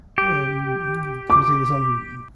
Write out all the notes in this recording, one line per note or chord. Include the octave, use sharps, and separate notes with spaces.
G4
D6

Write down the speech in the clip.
eh, skal vi si liksom,